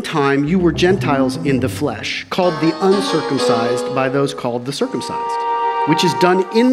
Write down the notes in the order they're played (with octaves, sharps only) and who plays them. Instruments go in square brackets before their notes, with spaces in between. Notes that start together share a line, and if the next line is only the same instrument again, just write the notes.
[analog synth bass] B1
C#2
C3
B2
C4
C4
E3
A1
G2
[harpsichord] D#3 A3
D#5 A5
C#4 D4 G4
A#4 G#5 C6
G#3 B3 G#4 B4 C#5 F5
[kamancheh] G4 A#4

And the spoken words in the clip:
time you were Gentiles in the flesh, called the uncircumcised by those called the circumcised, which is done in